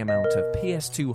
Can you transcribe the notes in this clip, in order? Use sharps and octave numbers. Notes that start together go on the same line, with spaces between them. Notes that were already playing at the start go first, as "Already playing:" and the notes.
D#5
A#4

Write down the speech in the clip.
amount of PS2